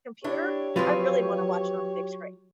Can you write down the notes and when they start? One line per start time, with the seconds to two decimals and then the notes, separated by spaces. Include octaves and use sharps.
0.24 D4 E4 G4 C#5
0.76 F3 F#3 C4 F4 B4